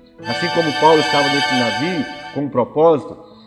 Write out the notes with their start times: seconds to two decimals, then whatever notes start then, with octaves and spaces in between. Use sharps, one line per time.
0.25 D5 F#5 A5 G6